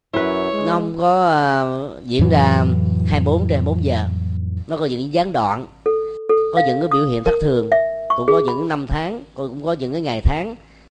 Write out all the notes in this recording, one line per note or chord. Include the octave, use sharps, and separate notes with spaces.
F#2 E4 B4 C#5
G#3
F2 A2 E3 F#3
A4
A4
F5
D#6
A#4
E5
C#6
G#4
B5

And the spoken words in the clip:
Nó không có uh, diễn ra 24 trên 24 giờ. Nó có những gián đoạn có những cái biểu hiện thất thường cũng có những năm tháng cũng có những cái ngày tháng